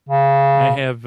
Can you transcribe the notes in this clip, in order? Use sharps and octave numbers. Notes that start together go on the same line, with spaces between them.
C#3